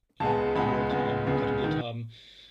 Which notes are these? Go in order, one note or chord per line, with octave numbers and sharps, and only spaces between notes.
C#2 C#3 G#3 B3 A5
C#2 C#3 G#3 B3 B5
C#2 C#3 G#3 B3
C#2 C#3 G#3 B3
D#3